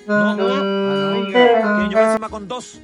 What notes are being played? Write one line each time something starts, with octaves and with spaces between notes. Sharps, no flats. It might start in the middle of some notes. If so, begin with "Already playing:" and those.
G#3
G3
B3
A#3
A3
G#3
A3